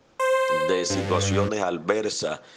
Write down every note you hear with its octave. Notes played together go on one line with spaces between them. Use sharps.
C5
G2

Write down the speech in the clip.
de situaciones adversas